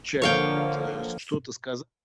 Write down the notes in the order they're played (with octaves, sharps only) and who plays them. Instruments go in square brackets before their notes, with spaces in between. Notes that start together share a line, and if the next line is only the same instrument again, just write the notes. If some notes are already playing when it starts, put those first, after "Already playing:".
[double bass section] D3 F3 A#3 [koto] C#5 F5 G5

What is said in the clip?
чате, вот э, что-то сказать,